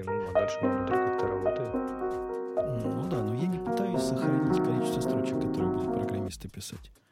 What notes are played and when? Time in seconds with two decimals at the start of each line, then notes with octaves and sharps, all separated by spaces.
0.07 A#4
0.35 D#5
0.63 C4
0.91 F#4
1.18 A#4
1.46 D#5
1.74 C4
2.01 F#4
2.29 A#4
2.57 D#5
2.84 C4
3.12 F#4
3.39 F#3
3.66 A#3
3.94 C3
4.22 D#3
4.50 F#3
4.78 A#3
5.05 C3
5.32 D#3
5.60 F#3
5.88 A#3